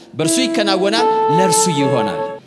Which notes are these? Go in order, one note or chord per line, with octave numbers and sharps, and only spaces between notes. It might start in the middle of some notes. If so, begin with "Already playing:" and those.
E4
A4
A4 C#5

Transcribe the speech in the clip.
በእርሱ ይከናወናል ለእርሱ ይሆናል።